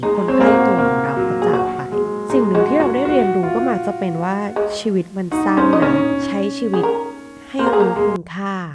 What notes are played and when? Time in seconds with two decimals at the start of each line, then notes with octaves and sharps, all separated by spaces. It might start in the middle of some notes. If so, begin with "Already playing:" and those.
0.03 G#3 D#4
0.28 C4 C#5
0.40 A#3 G#4
0.54 F#4
0.78 A#3 F#4
1.16 F#3
1.42 G#4
1.53 F#3 F#4
1.92 G#3
2.30 G#3 D#4
2.54 G#3 F#4
2.80 F#3 F#4
3.05 F#4
3.43 F4
4.56 G#3
5.31 D#4 F#4
5.57 C#4 C5
5.73 D#5
5.82 C#4 C#5
6.73 G#4
6.83 A#4
7.59 A#3 C5
7.66 A#4
7.73 G#4
7.80 A#4
7.96 G#3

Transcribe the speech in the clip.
คนใกล้ตัวของเราเขาจากไปสิ่งหนึ่งที่เราได้เรียนรู้ก็มักจะเป็นว่าชีวิตมันสั้นนะใช้ชีวิตให้รู้คุณค่า